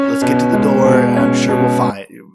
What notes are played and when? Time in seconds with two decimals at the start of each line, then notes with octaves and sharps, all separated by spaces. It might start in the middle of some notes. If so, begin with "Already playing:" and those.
Already playing: C#4
0.22 B2
0.53 G#3
0.84 B2
1.17 C#4
1.49 B2